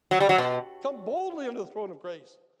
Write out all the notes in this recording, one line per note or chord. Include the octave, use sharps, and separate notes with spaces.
F#3
G3
F#3
B2